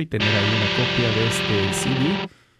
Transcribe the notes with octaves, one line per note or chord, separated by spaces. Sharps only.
F3 G3